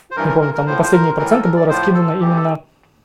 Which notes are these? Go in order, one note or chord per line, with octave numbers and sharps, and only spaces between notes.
C5
G2 E3 A#4
A#4
A#4
A#4
A2 F3 C5
C5
A#4
A2 E3 A#4
A4
A#4
D5
A2 F3 C5
A4
F2 E3 G4
A4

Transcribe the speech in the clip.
не помню, там на последние проценты было раскидано именно